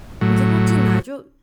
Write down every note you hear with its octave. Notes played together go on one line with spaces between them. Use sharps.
A2 F#3